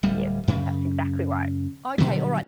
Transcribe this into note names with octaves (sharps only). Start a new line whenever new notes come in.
D1 G3
F#2 C#3
A#2 D3 F#3 G3